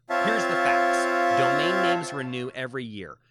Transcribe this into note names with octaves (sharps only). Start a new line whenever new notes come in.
C4 F4 C#5 E5 F5 A5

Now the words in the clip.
here's the facts. Domain names renew every year.